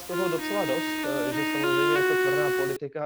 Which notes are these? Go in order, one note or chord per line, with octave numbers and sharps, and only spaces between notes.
F4
D#4
D4
D#4
F4
F#4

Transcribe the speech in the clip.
z toho docela dost, eh, že samozřejmě je to tvrdá politika